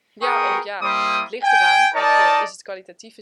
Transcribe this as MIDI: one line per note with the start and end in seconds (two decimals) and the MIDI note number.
0.22 0.59 59
0.22 0.59 68
0.22 0.59 70
0.22 0.59 79
0.22 0.59 85
0.22 0.59 87
0.82 1.23 55
0.82 1.23 58
0.82 1.23 64
0.82 1.23 72
0.82 1.23 86
0.82 1.23 87
1.44 1.88 79
1.44 1.88 80
1.95 2.43 63
1.95 2.43 70
1.95 2.43 74
1.95 2.43 75
1.95 2.43 81